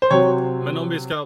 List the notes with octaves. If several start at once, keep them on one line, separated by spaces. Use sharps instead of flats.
C5
C3 F#3 C4 C#5